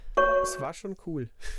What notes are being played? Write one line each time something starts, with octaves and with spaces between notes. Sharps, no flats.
F#4 C#5 C#6